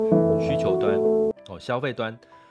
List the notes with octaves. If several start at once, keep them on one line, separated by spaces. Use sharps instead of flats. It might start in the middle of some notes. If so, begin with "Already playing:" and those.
Already playing: A3
E3
A4
E4
F#4
A3
A3